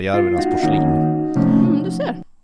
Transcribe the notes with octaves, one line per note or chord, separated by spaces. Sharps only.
F4
D#4 F#4
D#3 A#3 C#4 D#4 F#4
C3 F3 A3 C#4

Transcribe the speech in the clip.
Järvinens porslin. Mm, du ser.